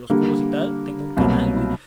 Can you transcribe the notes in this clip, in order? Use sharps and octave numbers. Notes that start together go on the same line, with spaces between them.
D3 G3 A#3
C2 B2 F#3 A#3